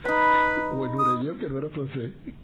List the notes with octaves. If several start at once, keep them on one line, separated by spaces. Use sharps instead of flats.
D#4 B4 B5
D#6